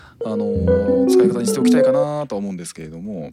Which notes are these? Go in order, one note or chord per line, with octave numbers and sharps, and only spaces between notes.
A#4
F2
B4
C4
F#4
G3
A4
B3
C5